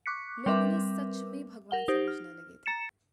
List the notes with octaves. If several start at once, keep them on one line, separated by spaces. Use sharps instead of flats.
C#6 D6 F#6 B6 C#7
G3 C4 A#4 B4 E5 D6
A#4 F#5 G7
D#4 G4 C5
F6
A#5 A6 C#7 E7